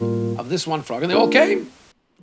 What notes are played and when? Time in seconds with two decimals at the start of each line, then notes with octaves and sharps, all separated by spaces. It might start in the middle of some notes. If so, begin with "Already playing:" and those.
Already playing: A2 G3 A#3 F4 A#4
1.13 A3 D4 F4 A#4